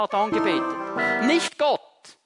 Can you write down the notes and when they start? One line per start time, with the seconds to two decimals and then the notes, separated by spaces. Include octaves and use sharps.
0.10 C#5 D5 C#6
0.32 D#4 E4 A4 C6
0.51 C4 C5 D5
0.79 G3
0.96 B3 A#4 E5